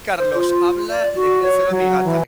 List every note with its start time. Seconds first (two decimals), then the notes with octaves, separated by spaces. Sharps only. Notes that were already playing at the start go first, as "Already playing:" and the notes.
0.18 C5
0.35 F4
0.89 D5
1.15 F#4
1.42 C#5
1.70 F#3
2.04 E3